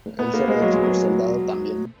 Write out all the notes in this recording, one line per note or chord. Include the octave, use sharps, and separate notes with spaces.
B3
A#3
G#3
F#3
G#3
F#3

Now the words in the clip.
el suelo del super soldado también.